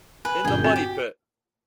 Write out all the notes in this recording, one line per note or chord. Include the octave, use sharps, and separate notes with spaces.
B4 G#5
G1 F#2 A#2 G#4 G5
C4 F#4
G4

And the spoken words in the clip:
in the money pit.